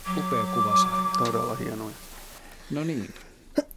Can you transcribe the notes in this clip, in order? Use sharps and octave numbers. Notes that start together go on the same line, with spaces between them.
F#3 D6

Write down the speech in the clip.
upea kuvasarja. Todella hienoja. No niin,